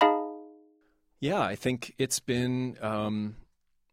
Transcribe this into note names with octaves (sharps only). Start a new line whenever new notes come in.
D#4 G#4 D#5 F5 A5 B5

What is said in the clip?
Yeah, I think it's been. Um,